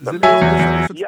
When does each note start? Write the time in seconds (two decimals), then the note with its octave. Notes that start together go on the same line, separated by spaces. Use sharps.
0.23 F#3 E5 G#5
0.41 E2
0.59 E2